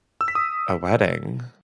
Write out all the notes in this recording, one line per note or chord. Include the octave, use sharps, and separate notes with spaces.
E6
B6
D#6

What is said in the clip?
a wedding.